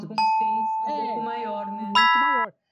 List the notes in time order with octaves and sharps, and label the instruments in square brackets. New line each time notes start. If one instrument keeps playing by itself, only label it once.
[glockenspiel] A5
B5 E6 G#6 B6